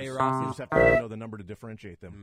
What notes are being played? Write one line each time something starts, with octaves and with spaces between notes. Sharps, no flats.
C3
A#1 D#3 E5